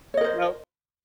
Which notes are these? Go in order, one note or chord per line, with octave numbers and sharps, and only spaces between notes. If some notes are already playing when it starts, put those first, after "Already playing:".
A#4 C5 C#5 D#5